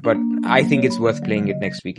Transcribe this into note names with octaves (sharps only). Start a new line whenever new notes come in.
D4
A#3
D4
F#3
A#3
C#5
B5
D3
F#3
C#3
D#5
A#6